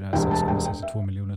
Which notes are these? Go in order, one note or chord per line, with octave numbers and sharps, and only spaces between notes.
E1 D2 D3 G3 G5
A5
G5
G5
E5